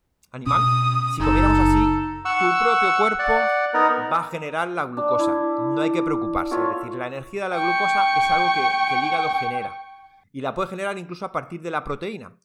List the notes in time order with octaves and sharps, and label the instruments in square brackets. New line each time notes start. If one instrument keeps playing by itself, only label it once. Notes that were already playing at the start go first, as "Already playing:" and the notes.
[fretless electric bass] B2 C#4 [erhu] D#6
[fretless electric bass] F#1 [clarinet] D#4 [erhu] A4
[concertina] F#5 C#6 E6
D5 F#5
B3 D#4 A#4
[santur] D4
E4
F4 A4 C#5 E5
[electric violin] G5 C#6